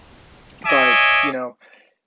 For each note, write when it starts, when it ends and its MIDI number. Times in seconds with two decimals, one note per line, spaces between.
0.65 1.29 73
0.65 1.29 75
0.65 1.29 76
0.65 1.29 80
0.65 1.29 86